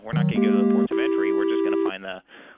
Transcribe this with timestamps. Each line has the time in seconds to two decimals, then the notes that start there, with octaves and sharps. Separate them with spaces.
0.13 D#3 F#3
0.34 G#3 A#3 G4
0.91 E4 G4